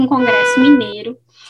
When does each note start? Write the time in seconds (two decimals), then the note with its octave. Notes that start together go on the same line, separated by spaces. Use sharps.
0.21 B4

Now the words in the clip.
um congresso mineiro